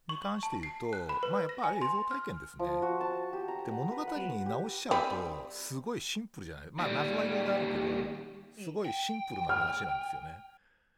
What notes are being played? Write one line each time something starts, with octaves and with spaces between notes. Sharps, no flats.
C#6
A5
C7
F#6
B5
B4
A#6
G#5
C6
F6
F3
F#4
A5
G4
A#5
F#5
B4
F#5
G4
G3 C4 G#4 B5
D#2 G3
G5
F6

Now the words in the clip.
に関して言うと、まあ、やっぱあれ映像体験ですね。で、物語に直しちゃうと、すごいシンプルじゃない。まあ、謎はいろいろあるけど、すごいシンプルな話なんですよね。